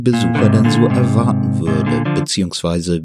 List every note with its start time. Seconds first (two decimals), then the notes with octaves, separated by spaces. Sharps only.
0.13 A#2
0.35 D3
0.38 G#2 C3
0.64 A#2 D3
0.90 G#2 C3
1.67 G#2 C3
1.86 A#2 D3
2.05 D3 F3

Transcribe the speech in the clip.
Besucher denn so erwarten würde, beziehungsweise